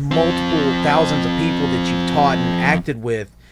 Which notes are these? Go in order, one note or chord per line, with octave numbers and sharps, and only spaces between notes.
F3 C4